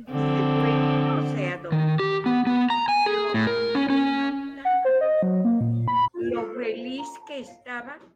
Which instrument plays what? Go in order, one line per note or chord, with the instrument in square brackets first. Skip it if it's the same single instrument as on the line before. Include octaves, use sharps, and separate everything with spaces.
[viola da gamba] D3 F3 C4
[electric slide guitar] D#3
G4
B3
B3
A#5
G#5
G#4
A2
A#4
C#4
C#4
[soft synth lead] F#5
C5
D#5
F#3
A#3
A#2
B5